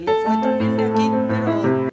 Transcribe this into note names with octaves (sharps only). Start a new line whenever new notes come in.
A4
A3
C4
A2
A4
A3
C4
A2
E4
C3